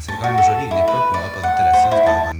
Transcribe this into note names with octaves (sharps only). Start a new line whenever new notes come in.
A5
F#4
A4
E4
B4
D5
F#5
C5
E4
A5